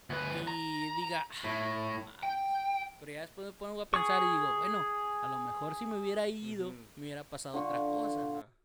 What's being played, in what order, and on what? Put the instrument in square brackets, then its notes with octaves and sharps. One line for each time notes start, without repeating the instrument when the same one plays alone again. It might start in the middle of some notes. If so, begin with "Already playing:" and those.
[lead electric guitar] D2 B4
A#5
A2
G5
[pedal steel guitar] G#4 C#6
[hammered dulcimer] D3 F4 C#6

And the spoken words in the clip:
y diga, ah, no mames. Pero ya después me pongo a pensar y digo, bueno, a lo mejor si me hubiera ido, me hubiera pasado otra cosa. Ajá.